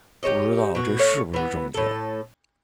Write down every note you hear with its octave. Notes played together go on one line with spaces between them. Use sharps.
G4 A4 C#5 D#5
B2 F#4
A3 C#5 F5
E3 B3
A2 A4